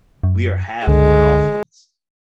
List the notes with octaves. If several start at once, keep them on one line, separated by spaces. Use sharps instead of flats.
F#2
G1 C#2 D3 G#3